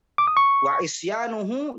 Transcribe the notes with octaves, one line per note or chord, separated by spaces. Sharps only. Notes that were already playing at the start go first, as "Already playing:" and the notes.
D6
D#6
C#6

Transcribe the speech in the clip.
Wa isyanuhu